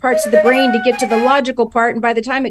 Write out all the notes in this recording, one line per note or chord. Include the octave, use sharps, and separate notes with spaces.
D#5
D5
D#5
G5
F#5
G#5
G5
G#5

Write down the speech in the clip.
parts of the brain to get to the logical part and by the time it